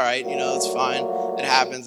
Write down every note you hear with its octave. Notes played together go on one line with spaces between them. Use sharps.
F#3 G3 A3 A#3 F4 F#4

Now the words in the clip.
right, you know, it's fine. It happens.